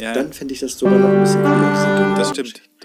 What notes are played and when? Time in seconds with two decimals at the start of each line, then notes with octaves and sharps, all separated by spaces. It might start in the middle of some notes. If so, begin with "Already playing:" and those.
0.85 D3 G3 F#4 G4
1.45 D4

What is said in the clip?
Dann finde ich das sogar noch ein bisschen cooler, diese dünne Das stimmt.